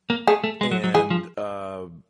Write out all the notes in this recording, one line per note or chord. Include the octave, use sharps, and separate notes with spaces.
A#3
A3 G#4
A3
G#3
F#3
F#3
E3 G#4
F3